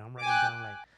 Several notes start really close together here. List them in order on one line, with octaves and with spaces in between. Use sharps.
D6 G#5 G5 F#6